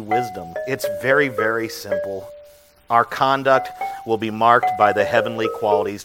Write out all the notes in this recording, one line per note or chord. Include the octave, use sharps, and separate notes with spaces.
F#5
D#5
D5
C5
A#4
D5
F#5
G5
F#5
F#5
D5
C5
A#4
A4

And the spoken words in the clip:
wisdom? It's very, very simple. Our conduct will be marked by the heavenly qualities